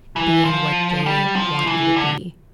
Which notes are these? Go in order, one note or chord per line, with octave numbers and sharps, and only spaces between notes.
E3
F3
G3
F3
E3
D3